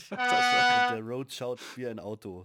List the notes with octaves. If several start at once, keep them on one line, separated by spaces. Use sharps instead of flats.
B3 F#5